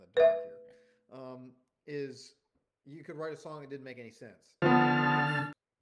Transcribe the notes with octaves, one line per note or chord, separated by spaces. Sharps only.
B4 E5
D3 F3 B3 A5 F6